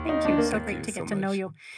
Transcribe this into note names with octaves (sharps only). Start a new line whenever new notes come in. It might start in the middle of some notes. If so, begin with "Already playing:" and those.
Already playing: D#2
D#4
D4
A#3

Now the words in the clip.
Thank you. So Thank great you to so get to know you.